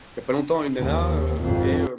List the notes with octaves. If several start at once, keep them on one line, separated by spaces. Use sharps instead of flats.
D#2
G#1 F2